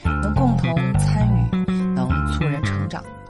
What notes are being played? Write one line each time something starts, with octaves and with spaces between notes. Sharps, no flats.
D2
F1
B2
C3
G1
A#1
F#3
F#3
D2
D3
G2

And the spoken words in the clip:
能共同参与，能促人成长，